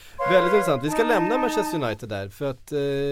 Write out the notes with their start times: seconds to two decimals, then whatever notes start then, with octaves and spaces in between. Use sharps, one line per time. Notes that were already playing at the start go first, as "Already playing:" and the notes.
0.19 B4 C#5 F5 C6
0.88 D#4 A5